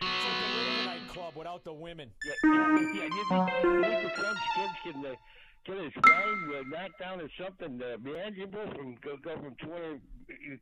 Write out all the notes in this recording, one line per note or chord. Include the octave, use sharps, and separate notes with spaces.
F#3 B3
A6
D#4
D7
C6
F#3
C5
F4
E5
F6
A#5
A5
E6 C7